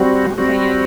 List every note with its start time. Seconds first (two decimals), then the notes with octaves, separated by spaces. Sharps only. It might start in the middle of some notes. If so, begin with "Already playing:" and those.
Already playing: G3 C4 F#4
0.38 G3 C4 F#4